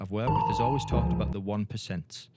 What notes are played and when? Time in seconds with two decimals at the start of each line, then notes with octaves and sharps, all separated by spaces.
0.27 A#1 G#2 D#3 A5
0.36 A#5
0.51 A5
0.59 G#5
0.91 C#2 C#3 F3